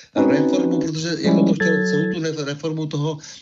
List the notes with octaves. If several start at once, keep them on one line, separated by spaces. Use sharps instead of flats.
C4 C#4 D#4 F#4 B4
F3 G3 G#3 C#4 E4
F#3 A4 G#6 A6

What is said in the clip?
reformu, protože jako to chtělo celou tu reformu toho,